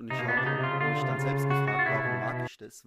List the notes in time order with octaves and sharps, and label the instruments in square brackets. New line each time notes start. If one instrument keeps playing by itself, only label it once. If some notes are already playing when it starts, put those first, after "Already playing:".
[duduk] C3 [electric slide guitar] D#4
[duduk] B2 [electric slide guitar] A#3
[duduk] A#2 [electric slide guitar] B3
[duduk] C3 [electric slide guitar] D4
[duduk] C#3 [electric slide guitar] D#4
[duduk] C3
[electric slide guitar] F4
[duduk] C#3
[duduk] D3 [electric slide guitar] F4
[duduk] D3
C3
C#3
[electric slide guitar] F#4
F#4
F4
[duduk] C3 [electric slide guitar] E4
[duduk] B2
B2